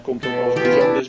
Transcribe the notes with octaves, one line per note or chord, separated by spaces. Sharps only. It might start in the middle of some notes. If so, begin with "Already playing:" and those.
B2 A3 A4
E3 B3 G4
F4
E4
D4